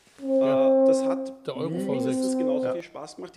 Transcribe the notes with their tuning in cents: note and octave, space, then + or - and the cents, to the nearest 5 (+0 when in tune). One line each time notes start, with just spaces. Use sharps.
C4 +25
C4 -15